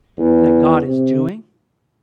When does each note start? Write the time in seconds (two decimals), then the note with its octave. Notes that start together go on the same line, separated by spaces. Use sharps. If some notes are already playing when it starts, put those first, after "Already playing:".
0.18 E2
0.86 C3